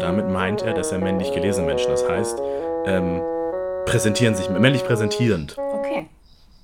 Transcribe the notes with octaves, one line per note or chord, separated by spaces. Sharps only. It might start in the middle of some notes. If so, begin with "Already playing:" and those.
Already playing: F#3
A#3
G#3
F#3
E3
D#3
E3
B2
C#3
B2
C#3
B2
A#2
C#3
E3
F#3
G#3
C#4